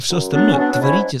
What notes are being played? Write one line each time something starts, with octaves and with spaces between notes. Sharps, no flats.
F#2
F#3 B3 D4
C#4
F#3 B3 D4
D4
G#2 C#4 E4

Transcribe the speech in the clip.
все остальное творите